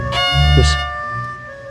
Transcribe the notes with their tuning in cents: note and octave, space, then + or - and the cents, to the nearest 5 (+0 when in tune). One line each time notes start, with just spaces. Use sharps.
F5 +45